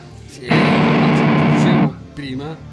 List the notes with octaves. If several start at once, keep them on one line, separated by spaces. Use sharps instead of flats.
D3 D#3 F#3 G3 A3 A#3